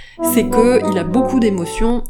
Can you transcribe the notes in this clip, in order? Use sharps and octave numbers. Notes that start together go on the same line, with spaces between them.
G2 F#3 B3 E4
B3 B4
D#4 D#5
C4 C5
A4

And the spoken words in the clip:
c'est qu'il a beaucoup d'émotions